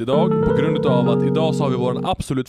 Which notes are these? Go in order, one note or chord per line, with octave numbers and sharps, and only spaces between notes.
D#3 F#3 A3 A4
A4
A#4
B4
C#3 F#3 B3 A#4
G#4